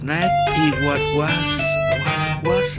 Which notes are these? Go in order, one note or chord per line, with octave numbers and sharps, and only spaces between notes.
F5
G#4
C5
A4
D4
E5
C5
D#3
B4